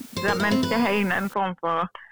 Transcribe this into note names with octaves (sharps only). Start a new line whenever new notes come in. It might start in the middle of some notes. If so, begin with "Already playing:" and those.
C5
A#4
E4
C4
B4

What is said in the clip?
der man skal have en eller anden form for